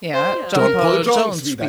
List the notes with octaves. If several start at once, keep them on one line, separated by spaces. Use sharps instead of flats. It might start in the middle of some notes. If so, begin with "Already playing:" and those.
C5
A#4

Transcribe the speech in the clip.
Ja, John, John Paul, Paul, Jones, Jones wieder.